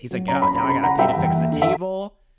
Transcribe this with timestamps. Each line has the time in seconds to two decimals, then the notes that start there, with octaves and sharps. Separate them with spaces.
0.11 F#3
0.28 C#4 A#5
0.42 C#4 B5
0.56 A#5
0.63 C#3
0.69 B5
0.81 C#3 F#5 A#5
0.99 G3 E5 G5
1.16 E2
1.34 A#3
1.52 D3
1.62 E5